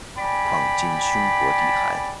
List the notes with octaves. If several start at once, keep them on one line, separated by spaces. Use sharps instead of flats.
D5 G5 G#5 B5